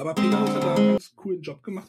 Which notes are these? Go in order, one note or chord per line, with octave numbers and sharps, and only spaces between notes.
G#3 C4 C5
D2
D3
D2
G#3